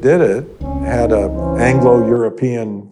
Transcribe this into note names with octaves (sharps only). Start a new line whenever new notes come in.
C#2 C4 C#4
D#4
E3 C#4 C5